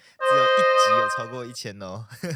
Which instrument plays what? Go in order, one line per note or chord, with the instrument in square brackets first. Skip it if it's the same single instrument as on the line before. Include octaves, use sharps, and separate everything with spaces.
[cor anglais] C5 [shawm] D#5